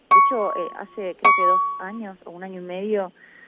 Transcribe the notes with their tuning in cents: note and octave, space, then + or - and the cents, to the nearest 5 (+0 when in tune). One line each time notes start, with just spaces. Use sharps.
C#6 +10
C#6 +25